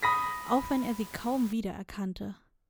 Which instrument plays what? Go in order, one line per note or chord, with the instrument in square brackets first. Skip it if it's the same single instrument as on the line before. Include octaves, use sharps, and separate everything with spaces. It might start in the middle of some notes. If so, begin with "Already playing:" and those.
[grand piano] B5 D#6 A#6 B6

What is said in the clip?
Auch wenn er sie kaum wiedererkannte.